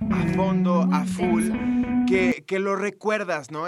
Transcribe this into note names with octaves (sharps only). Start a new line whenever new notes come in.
A3
F#3
E3
F#3
A3
B3
B3
B3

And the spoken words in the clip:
a fondo, a full. intenso. que, que lo recuerdas, ¿no?